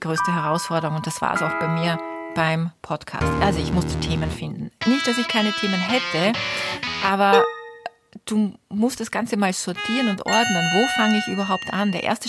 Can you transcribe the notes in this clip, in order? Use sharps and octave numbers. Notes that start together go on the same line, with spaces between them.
B5 D6 G6
E4 G#4 F6
D#2 A#2 D#3 C#4 F4 C6
E4
E4
F3
F#3 D4
B3 G#4
A#4 A5 D#6 A#6
G#4
F#5 A#6 F7